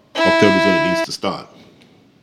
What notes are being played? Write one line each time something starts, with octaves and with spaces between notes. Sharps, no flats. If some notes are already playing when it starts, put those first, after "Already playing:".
E4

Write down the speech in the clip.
October's when it needs to start.